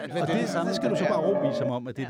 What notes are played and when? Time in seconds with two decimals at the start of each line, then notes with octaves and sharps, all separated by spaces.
0.11 F#5
0.20 F5
0.28 F#3 D5 E5
0.48 C#4
0.67 A#3 D5 E5
0.85 D3 C#5 D#5
1.03 F#3 C#5 D#5
1.23 C#4 C5 D5
1.35 C#5
1.41 A#3 C5 D5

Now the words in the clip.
Ja, men Og det det, er det det, samme- det skal du så bare overbevise ham om, at det er Ja.